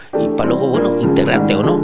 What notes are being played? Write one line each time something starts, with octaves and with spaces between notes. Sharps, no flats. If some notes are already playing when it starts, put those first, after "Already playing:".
E3 A3 D4 G4
E3 G3 C4
A#2 G3 A#3 D4 F4
C#2 C#3 F3
G#2 D#3 G3
D3 F3 G#3